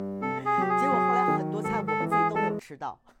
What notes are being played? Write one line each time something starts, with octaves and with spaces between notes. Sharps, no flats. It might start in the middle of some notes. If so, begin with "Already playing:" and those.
Already playing: G2
C3 A4
G#4
F#3 G4
G#4
F#3
D#3
G#2 A4
A4
E3
G#4
G#3 A4